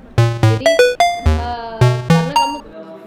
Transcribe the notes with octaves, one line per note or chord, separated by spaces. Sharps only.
A#2
A2
E5
B4
F5
D#2
B2
E3
A#5